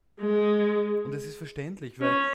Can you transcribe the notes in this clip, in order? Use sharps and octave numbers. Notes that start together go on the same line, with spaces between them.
G#3
C#4